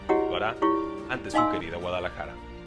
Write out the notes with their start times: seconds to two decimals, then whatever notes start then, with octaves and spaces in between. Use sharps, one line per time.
0.09 E4 F#4 G4 C#5 D#5 F#5
0.62 E4 F4 G4 C#5 C#6
1.34 D#4 D#5 F5 G#5 C6 E6